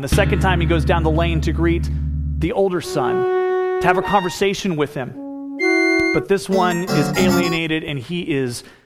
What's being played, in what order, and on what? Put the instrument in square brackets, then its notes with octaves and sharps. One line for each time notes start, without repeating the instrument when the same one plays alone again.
[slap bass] D2 C3 D#3
[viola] F#4
A#5
[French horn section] C#4
[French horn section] E4 [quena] F#4 [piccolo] C7
[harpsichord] A3
A#5
D3 F#3 A#3 C5
C2 D#4 F5 G#5 A#5
F#2 F3 F#5 D6
F#4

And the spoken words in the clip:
The second time he goes down the lane to greet the older son, to have a conversation with him. But this one is alienated and he is